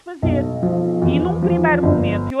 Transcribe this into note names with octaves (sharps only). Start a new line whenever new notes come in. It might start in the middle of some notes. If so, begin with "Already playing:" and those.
B1
F3
E2
F3
G1